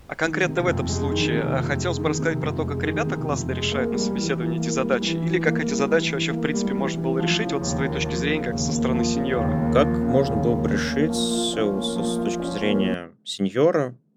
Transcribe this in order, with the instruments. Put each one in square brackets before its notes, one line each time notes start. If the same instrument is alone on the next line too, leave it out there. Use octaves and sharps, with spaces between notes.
[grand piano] D#3
C3
F2
G#3
D#3
C3
F2
G#3
D#3
C3
F2
G#3
D#3
C3
F2
G#3
A#3
G3
E3
E3
A#3
G3
E3
E3
A#3
G3
E3
E3
A#3
G3
E3
E3
F3
C#3
D#2
A#3
F3
C#3
D#2
A#3
F3
C#3
D#2
A#3
F3
C#3
D#2
A#3
C#4
A#3
F3
F4
C#4
A#3
F3
F4
C#4
A#3